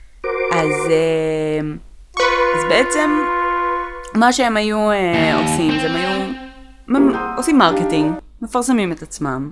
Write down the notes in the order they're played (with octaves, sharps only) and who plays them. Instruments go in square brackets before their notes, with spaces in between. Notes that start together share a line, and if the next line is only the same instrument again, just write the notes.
[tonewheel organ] F#4 A#4 C5 D6
[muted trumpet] F4 [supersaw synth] B4 C#6
[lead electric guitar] D#2
C4
[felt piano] G3 A#3 C4 E4 G4 G#4
F#5 A#5 C6 D#6 E6 G6
D4 D#4 G4 F5
D#4 D5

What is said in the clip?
אז, אה, אז בעצם, מה שהם היו אה, עושים, זה הם היו עושים marketing, מפרסמים את עצמם.